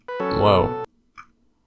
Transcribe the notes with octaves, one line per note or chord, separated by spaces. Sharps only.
B4
F#3 C#4 A4
B2